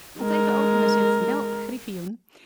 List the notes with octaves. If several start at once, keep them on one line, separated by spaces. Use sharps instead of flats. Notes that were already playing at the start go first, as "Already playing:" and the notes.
G#3 A#4